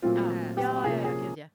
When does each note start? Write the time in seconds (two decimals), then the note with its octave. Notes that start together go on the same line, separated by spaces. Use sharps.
0.02 A#2 F#3 A3 C4 F4
0.57 G4
0.84 C3 F3 A#3 C#4 G#4
1.04 G#4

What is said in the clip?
Ja. Eh, ja, ja, ja, gud ja.